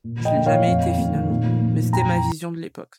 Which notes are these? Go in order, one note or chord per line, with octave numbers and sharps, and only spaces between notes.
A#2
F3
D#5 G5
A#2
C#5 F5
F3
F2
D#3
F2
D#3
A#2
F3
A#2
F3
F2 G5 A#5